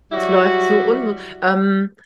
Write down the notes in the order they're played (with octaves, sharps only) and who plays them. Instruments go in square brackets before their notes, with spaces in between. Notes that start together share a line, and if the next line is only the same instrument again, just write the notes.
[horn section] F#3 G3 E4 F#4